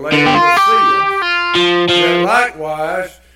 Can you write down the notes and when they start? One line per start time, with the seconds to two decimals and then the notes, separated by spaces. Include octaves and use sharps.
0.12 D3
0.27 G4
0.35 F4
0.57 G4
1.22 F4
1.55 F3
1.89 F3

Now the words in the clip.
Laodiceans, and that likewise